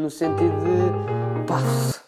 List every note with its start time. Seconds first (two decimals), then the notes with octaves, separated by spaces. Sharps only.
0.23 G2 G4
0.38 G#4
0.51 G4
0.65 G#2 G#4
0.80 G4
0.94 G#4
1.07 A#2 G#4
1.22 G4
1.36 D#4
1.49 C3 C4
1.63 A#3